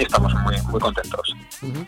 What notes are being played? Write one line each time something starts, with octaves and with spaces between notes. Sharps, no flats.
B1